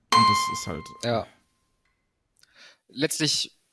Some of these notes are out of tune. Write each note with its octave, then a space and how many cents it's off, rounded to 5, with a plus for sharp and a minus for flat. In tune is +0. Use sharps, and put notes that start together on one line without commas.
C6 +5